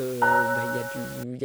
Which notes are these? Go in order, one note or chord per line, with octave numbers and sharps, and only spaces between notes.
C#5 G#5 A#5 E6 F#6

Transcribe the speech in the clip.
euh, bah, il y, a y